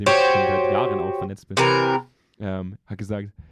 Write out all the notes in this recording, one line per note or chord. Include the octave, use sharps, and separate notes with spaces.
F#4 G4 C5 C#5
C3 E3 A#4